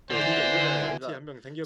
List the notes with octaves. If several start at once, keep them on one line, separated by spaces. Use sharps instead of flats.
D3 E3 C5 G#5